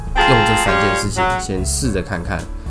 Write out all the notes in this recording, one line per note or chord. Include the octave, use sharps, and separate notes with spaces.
C4 F4 G#4 A5 A#5
F3 G3 F4 G4 C#5
F#3